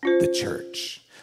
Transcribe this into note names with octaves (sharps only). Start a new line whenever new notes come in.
C#4 F4 C5